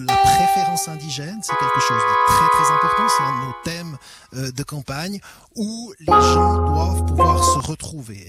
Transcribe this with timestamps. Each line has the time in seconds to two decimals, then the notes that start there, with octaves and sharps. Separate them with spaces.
0.08 G4
1.49 F4 G#4 B4 B5 C#6
6.08 E2 F3 G#4
7.18 F4 C5